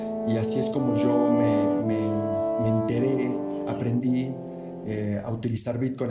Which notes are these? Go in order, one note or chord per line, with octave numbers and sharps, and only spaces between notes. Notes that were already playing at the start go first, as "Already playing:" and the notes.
Already playing: E2 B2 A3
E2 B2 B3 D4
D3 A3 E4
F2 D3 G3 D4
E2 C3 F3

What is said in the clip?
Y así es como yo me, me, enteré, aprendí eh, a utilizar Bitcoin.